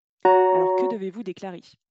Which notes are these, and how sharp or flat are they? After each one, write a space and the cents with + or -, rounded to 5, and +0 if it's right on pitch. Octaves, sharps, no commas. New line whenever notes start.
F#4 -5 C#5 +20 A#5 +0